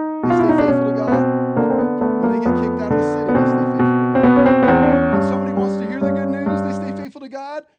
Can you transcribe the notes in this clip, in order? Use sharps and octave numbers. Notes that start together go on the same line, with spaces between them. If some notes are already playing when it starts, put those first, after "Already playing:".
Already playing: D#4
B2
F4
E4
D#4
D4
B2 C#4
B3
B2 C4
D3 A#3
C4
B3
A3 B3
A#3
F2 B3
D3
B3
B2 C4
B2
C4
B2 B3
C#4
C4
B3
E2 C4
D4
C#4
G2
G3
G2 C#4
G2